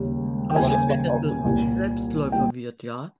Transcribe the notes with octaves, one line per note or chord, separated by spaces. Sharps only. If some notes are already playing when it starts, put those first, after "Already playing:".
Already playing: D#2 C#3 G3
G5
D#2 C#3 G3 G#5
C2 A#2 G3 A#3
A#2 G3 A#3 G5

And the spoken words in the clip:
Mhm. Aber Aber das wenn macht das auch so ein. Selbstläufer wird, ja.